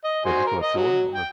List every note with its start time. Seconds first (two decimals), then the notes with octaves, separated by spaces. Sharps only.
0.04 D#5
0.25 F#4 C5 G#5
0.47 A#4
0.62 D#5
0.75 F#3
1.15 G5